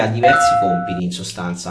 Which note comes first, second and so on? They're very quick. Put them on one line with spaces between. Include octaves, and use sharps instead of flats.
F5 F#6 E6